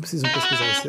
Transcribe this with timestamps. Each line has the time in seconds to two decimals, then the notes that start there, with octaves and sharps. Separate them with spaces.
0.25 D#4
0.34 E4
0.43 F#4
0.52 E4
0.61 C#4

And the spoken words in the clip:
precisam pesquisar esse,